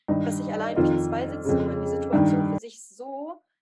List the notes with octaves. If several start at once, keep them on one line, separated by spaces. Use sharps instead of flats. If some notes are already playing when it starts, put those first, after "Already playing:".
G2 D#3 D#4
F2 D#3 F4
F2 C#3
G2 D#3